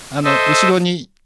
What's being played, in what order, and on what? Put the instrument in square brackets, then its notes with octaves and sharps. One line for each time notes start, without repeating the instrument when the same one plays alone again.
[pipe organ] A4 C5 D#5 E5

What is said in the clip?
あの後ろに